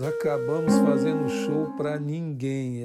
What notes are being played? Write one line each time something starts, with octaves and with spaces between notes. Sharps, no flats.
A#4
G#3 C4 C#4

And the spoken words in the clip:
acabamos fazendo show para ninguém.